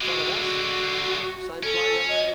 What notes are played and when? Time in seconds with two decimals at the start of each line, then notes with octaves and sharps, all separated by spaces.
0.01 D3 G#3 F#4
0.39 F#4
1.63 C#4 A4
2.09 D#5